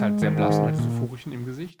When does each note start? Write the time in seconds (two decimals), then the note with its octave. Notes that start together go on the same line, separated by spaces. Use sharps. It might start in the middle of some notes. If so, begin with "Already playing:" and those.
Already playing: G#3
0.22 D#3
0.36 G#2
0.49 D#3
0.78 A#2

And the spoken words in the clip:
halt sehr blass und hat diese Furchen im Gesicht